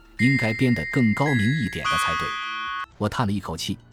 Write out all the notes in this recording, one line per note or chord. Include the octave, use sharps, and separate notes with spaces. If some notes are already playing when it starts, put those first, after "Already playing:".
A#6 C7
G#6 B6
C#6 D#6 F#6 D7 G7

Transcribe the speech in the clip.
应该编得更高明一点的才对。我叹了一口气，